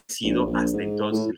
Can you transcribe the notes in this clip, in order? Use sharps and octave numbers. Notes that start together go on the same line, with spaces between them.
A#1
A#1
G#2
A2